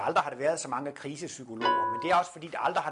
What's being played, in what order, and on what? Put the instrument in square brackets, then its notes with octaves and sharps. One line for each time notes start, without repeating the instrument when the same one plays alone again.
[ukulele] F4 B4 C#5 B5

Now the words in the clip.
Aldrig har der været så mange krisepsykologer, men det er også fordi, der aldrig har